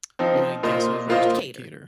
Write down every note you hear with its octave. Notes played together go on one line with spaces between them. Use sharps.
F3 C4 D#4
A#2 A#3 F4 C5 D#5
A#2 A#3 F4 C5 D#5